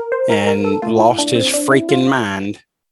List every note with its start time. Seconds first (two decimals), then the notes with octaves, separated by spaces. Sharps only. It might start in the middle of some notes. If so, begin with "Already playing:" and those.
Already playing: A#4
0.12 C5
0.29 A#4
0.47 A#4
0.64 A4
0.82 A#2 A3 F4
1.00 E4
1.18 D4
1.35 C4
1.54 D4
1.71 E4
1.89 F4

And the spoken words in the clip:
and lost his freaking mind